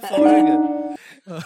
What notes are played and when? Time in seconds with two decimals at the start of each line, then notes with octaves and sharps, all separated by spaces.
0.13 D5
0.17 D4
0.21 D#4
0.26 F#5